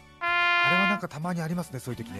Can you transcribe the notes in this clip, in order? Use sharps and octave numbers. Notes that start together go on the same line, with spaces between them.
F4